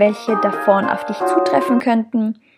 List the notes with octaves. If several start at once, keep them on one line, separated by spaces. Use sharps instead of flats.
A#3
D#4 G4 G#4 D#5
A#4 E5 F5 G#5
D4 C5 F5
F#3 D#4 F4
C5